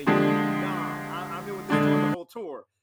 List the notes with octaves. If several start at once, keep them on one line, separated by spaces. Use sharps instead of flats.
D3 F3 G#3 D4 G4
D3 G#3 D4